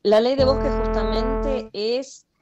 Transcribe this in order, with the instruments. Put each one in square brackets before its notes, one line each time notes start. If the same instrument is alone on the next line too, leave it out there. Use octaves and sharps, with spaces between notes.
[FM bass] E1 [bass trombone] A3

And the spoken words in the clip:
La ley de bosques justamente es